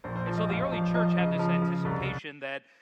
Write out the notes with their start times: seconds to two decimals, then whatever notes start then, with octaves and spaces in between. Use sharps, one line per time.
0.04 A#1 C5
0.16 C5
0.27 F3
0.38 D#5
0.49 A1 F5
0.72 F3
0.94 F3 D#5
1.17 C#3
1.39 F3
1.62 C#3
1.85 C2